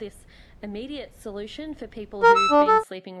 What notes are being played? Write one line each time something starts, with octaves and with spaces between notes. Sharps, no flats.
A#4
E6
D4
A4